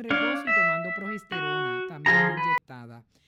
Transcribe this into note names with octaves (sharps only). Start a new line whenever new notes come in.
D4 C#5 F5
E5
F#4
F3 F4 G#4 A#5
B4